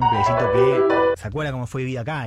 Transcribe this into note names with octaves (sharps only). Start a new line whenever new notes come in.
F#5 A#5
G5 B5
C#5 E5
B4 D5
G4 B4
E4 G4
B4 D5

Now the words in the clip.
Un plebiscito que, ¿se acuerda cómo fue vivido acá?